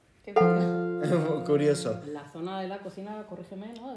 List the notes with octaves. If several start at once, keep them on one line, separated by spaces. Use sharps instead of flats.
F3 A4 F5 F#5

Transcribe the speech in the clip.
Qué curioso. Curioso. En la zona de la cocina, corrígeme, ¿no?